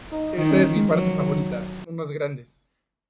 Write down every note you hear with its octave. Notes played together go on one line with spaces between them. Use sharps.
D#4
D#3 D#4
C#4
G#3
F3 F#3
D#3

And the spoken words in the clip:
Esa es mi parte favorita, unos grandes.